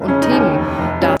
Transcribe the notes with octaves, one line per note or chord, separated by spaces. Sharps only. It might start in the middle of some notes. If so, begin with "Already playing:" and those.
Already playing: F1
C#3 C#4
D#4
D#2 C#4
F1
F1
G3 C#4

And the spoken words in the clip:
und Themen da